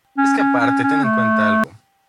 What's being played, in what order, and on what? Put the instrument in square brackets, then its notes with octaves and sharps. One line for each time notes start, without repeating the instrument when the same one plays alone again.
[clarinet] C#4
C#4
C#4
C#4
A3